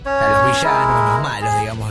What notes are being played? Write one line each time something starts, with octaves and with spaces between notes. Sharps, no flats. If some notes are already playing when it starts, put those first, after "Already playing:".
C#4 C#5
G#3 E4 A#4
G#4